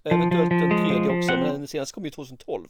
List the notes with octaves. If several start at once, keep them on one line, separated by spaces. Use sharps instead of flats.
F3
F3
F3
G#3
F3
F3
C4 F#5